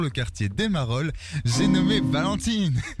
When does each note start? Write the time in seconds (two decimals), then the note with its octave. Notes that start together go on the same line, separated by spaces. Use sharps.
1.51 D#2 C4 F#5 B5 C6